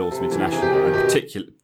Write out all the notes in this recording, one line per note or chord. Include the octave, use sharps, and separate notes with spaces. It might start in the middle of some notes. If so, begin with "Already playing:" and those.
Already playing: A4
C3
E3
C3 G#4
G4
D#3 G4
B2 G4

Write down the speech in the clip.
autumn international and particular